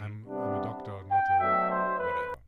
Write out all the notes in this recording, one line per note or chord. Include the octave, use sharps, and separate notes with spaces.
C3 G3 B3 D4
G5
B2 F#3 A3 D4 E5
C5
B4